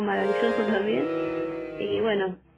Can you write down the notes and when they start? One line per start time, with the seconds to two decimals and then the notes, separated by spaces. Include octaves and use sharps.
0.15 G#4 A#4 C5 D5 F5
0.85 D#3 E3 F#3
1.45 D#3